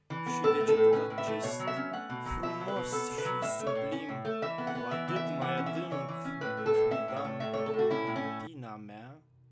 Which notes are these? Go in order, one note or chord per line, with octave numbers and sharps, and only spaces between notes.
E3
B3
A2 A4
A3
A4
A2
C#4 B4
A2
E5
A3
B2 C#5
F#3
E5
C#4
A3 F#5
B2
F#3
B2 E5
F#3
B4
B2
B3 A4
B2
B4
F#3
A2 E5
A3
C#5
A2
C#4
A2
A3
E3 E5
B3
F#5
B3
E3 E5
E3
E5
B3
E3 F#5
C#4
E5
C#4
E3 C#5
E3
C#4
A2 B4
A3
A4
A2
C#4 E5
A2
C#5
A3
A2 E5
A3 C#5
A4
A2
F#4
C#4 E4
A2
C#4
A3